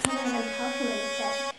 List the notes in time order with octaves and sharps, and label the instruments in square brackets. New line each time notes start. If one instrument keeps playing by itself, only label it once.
[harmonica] D#4
C#4
B3
C#4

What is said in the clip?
können ja dann tauschen, wenn du fertig